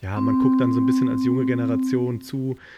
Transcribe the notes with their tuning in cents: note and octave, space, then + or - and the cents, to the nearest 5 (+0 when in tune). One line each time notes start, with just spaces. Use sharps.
C4 -10